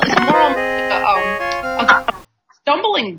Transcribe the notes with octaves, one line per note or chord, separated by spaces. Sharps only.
F#4 F#5 C6
F4 B4 C5
C4 G#4 D#5
G#4 C#5 D#5
F4 C#5 G#5 C6
C4 F5 F6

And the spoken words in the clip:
is more almost like a, um, a stumbling